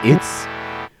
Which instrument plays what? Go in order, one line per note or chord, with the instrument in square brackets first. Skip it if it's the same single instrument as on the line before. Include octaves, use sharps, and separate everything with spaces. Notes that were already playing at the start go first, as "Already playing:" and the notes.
Already playing: [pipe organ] E2 B2 A3 E4 G4
[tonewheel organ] F#3